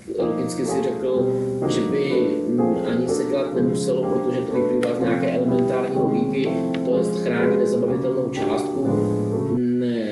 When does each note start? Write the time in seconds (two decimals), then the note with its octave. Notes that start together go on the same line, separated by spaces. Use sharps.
0.18 F3 A#3 D#4
0.65 A3 C#4 F4 G#4
1.13 B2 G3 C4
1.62 D3 F3 A#3 D#4 F#4
2.10 A3 D4 F#4 B4
2.58 F3 A3 C4 F4 G#4
3.06 A#3 D4 F#4 A4
3.54 C#3 F3 G#3
4.03 A#3 D4 G4 C5
4.51 A3 D4 F#4 B4
4.99 C3 F3 A3 C#4 F4
5.46 G3 B3 E4
5.94 C3 D#3 G#3 C#4
6.42 C3 F3 A3 C4 E4
6.91 F3 G#3 C#4
7.39 G#3 C#4 F#4 B4
7.88 C#3 F#3 A#3
8.35 F#3 A#3 D4 G4
8.83 A2 F3 G#3 B3 D4
9.32 C#3 F#3 A3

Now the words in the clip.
logicky si řekl, že by mm, ani se dělat nemuselo, protože to vyplývá z nějaké elementární logiky, to je chrání nezabavitelnou částku, mm,